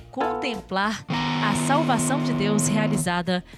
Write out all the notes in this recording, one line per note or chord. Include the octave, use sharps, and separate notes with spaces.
B3 F4 A4 G#5
D#3 B3 A#5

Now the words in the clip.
contemplar a salvação de Deus realizada